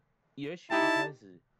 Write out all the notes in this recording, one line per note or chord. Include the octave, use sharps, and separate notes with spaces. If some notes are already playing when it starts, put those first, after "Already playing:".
D#4 E4 G4 A5